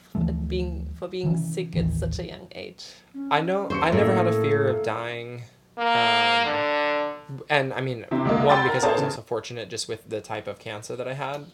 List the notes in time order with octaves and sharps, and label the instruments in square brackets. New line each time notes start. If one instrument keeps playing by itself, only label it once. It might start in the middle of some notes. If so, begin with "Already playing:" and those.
[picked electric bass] D2 E3 F3 A3
C3 D#3 E3 C#4
A1 D#2 D#3 E3
[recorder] C#4
[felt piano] D#2 C#6 C#7 [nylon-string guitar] C5
[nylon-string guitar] A2 [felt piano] A#3 C#4 [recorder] A4
[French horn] A#3
D3
[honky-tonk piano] C3 C4 E4 G4
D2 G#3 A#3
F#5 G5 B5 C6 E6 A6
A#4 A#5
B3 G#4 A4 C5 C#5 A5
C#3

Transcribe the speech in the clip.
being for being sick at such a young age? I know I never had a fear of dying, um, and I mean one because I was also fortunate just with the type of cancer that I had